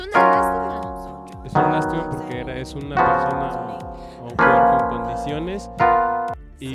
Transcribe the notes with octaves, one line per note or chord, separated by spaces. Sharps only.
F#3 C#4 F4 A#4 D#5
D#3 F#3 B3
C#3 F3 B3 F#4
F3 A#3 C#4 F4 B4
B3 F4 A#4 F5